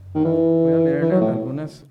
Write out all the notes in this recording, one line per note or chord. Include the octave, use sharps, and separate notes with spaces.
D#3
E3
E3
F#3
A2